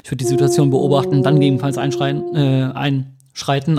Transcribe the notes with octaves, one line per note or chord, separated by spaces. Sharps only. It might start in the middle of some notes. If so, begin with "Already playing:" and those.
F4
F#3
F4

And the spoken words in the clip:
Ich würde die Situation beobachten, dann gegebenenfalls einschreien, äh, ein schreiten.